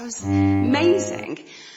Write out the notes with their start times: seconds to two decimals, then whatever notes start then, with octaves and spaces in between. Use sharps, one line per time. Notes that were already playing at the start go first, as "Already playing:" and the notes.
0.22 G2
0.69 G#2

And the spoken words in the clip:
I was amazing.